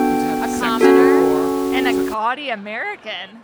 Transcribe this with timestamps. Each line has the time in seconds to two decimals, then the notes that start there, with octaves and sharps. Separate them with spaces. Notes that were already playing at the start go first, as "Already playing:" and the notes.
Already playing: B3 D4 F#4 A4 G5
0.81 C#4 F#4 A4